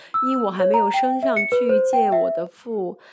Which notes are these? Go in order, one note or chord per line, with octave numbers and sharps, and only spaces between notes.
E6
C#5
A#5
G5
E5
C#7
B4
C5
G5
E5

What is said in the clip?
因我还没有升上去见我的父。